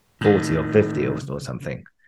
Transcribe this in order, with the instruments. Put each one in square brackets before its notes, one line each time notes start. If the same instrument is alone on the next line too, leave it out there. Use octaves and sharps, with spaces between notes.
[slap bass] A2 D#3